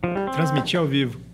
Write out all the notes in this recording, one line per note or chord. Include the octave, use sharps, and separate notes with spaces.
F3
G3
C4